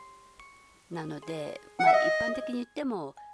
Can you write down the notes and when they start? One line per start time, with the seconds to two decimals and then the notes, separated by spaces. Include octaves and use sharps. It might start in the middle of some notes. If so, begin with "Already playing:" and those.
1.80 F#5
1.86 E5
1.93 D#5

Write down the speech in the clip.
なので、まあ、一般的に言っても